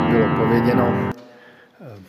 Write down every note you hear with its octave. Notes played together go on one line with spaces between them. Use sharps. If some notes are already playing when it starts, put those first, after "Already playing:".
Already playing: F2 D#3 A#3
D3
C3
A#2
G2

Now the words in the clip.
bylo pověděno,